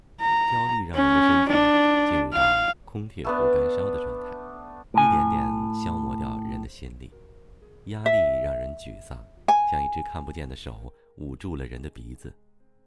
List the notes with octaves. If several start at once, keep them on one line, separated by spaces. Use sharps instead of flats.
A#5
C#4
D4
F5
A3 B3 D4
A2 G#5
E5
G#5